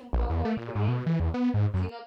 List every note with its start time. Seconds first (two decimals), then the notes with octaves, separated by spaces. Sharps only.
0.13 A#1
0.30 E2
0.45 A3
0.57 A#2
0.75 G#2
0.88 B2
1.06 E3
1.20 E2
1.34 B3
1.54 G#2
1.74 F#2